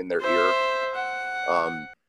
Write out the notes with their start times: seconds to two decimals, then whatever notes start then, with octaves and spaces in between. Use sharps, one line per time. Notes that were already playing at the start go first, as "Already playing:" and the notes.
0.20 C5 E5
0.95 F#5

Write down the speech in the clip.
in their ear. Um,